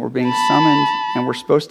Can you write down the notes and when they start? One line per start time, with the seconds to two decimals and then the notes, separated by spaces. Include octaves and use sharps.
0.25 A5 B5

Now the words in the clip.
We're being summoned and we're supposed